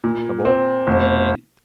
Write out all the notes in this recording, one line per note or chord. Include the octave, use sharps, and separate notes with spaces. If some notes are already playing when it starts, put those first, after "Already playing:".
A#2
C4
F1